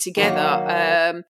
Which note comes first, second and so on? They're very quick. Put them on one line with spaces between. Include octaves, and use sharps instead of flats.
D#3 F#3 A#3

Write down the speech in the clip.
together. Um,